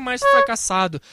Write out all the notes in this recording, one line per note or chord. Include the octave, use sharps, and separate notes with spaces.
C#5